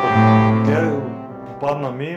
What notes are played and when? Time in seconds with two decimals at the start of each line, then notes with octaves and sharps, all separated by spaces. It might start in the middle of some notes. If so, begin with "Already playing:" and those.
Already playing: G2 F#3 C4 G4
0.12 A2
0.50 C3 F#3 C4
1.27 C2 B2 G3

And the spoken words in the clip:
пък гледа, попадна ми